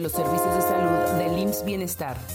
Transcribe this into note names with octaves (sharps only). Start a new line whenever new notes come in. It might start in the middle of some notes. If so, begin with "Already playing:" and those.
G#2 F4